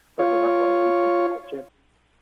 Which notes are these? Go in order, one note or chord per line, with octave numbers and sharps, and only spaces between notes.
F4 C#5